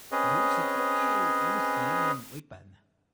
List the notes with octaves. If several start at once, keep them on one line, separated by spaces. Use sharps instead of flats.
C4 C#4 G#4 B4 C#5 D#5